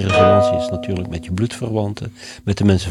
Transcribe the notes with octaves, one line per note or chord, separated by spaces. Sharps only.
B3 D#5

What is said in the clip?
resonantie is natuurlijk met je bloedverwanten, met de mensen